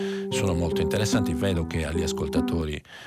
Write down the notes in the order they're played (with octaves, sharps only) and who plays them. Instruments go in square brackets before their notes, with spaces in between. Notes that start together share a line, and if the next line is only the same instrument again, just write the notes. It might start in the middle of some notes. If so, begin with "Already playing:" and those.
Already playing: [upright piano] G3
C3
G3
B3
E2
G3
B3